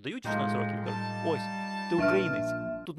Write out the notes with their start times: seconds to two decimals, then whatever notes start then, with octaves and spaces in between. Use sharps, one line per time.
0.24 A2 F3 G#3 D#4 G4
0.83 G3 A5
1.98 A#1 D4 E5 F6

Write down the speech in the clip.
дають в 16 років і кажуть, ось, ти українець. Тут